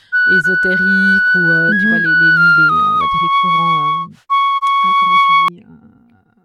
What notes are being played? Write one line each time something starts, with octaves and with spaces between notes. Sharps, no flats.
F#6
F#6
G#6
F#6
F6
D#6
C#6
C#6
C#6